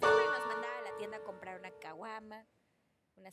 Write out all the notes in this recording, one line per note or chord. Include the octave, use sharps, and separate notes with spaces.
A4 A#4 D5 C#6 D6 F#6